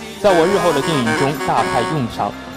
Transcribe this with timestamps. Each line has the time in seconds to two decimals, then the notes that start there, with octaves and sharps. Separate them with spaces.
0.29 D#3
0.42 F#3
0.56 G#3
0.70 B3
0.82 F#3
0.93 G#3
1.06 D#3
1.17 F#3
1.40 F#3
1.57 G#3
1.62 F#3